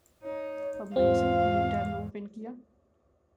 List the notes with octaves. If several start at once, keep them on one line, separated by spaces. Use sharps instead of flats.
D#4 C#5
E2 G#2 C4 F4 F5